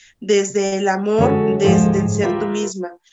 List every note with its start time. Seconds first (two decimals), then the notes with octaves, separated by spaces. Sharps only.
1.18 D3 G#3 C#4 F#4 A4
1.64 D2 G#2 F3 G#3 G4 C5
2.23 F4 G4 A#4 B4 E5